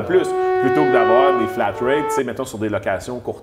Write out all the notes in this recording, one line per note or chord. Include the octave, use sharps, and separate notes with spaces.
F#4
A4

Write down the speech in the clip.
de plus, plutôt que d'avoir des flat rates, tu sais, mettons sur des locations court